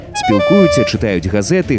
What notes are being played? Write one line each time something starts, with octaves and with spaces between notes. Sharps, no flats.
G#5
F#5
C5
D5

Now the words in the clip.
Спілкуються, читають газети,